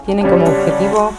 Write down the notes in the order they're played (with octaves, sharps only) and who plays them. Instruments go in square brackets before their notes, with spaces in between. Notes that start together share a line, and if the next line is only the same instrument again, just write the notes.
[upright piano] C#3 G3 C#4